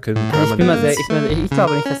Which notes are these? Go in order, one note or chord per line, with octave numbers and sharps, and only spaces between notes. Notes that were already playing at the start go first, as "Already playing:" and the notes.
A2
A#4
B3
A#3
B5
A3
G1
C#3
A#4
C#4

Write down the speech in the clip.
kann, kann also ich bin mal sehr, ich, ich, glaube nicht, dass